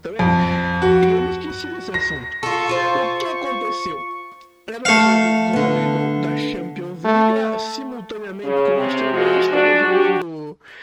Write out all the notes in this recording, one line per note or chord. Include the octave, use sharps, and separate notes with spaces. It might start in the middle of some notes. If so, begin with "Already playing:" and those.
F2
F#4
A#6
F4 A4 C#6
F4 C5
A3 F5
D3 B3
A3
C#3
C3
F3 G#3 F#4
D4 F#4
F#4 G4